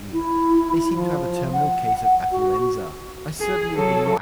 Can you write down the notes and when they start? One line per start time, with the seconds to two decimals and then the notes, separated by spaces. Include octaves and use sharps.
0.13 E4
0.93 F3
1.53 F#5
2.32 F#4
3.40 G#4
3.74 F#3 A4